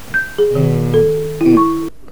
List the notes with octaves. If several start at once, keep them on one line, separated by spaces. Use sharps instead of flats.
G6
G#4
D#3
A4
E4
C#6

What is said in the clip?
嗯，うん、